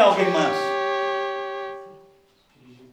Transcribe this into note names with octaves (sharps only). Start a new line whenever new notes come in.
G4 C#5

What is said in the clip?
alguém manso?